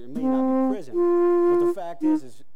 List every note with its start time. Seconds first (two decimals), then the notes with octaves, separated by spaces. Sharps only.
0.15 A#3
0.21 C4
0.93 F4
2.02 D#4